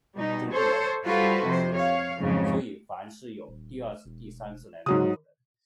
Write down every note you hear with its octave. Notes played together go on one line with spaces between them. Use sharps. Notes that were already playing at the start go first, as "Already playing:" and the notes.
B2 G3 D#4
A4 C5 C#5
G3 F4 F#4 A4 B4 C5
F2 C3 C5
C#5 F5
F2 G#2 C#3 F#3
D#1
E1
G#2 C#3 F#3 D#6